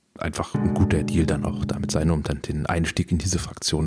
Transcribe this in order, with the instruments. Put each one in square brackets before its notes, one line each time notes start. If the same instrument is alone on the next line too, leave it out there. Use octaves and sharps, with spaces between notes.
[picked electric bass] B2 D3 G#3